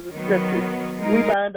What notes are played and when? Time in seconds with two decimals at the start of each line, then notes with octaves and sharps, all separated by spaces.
0.12 D#3 F#3 B3
0.96 G#3 D#4 A#4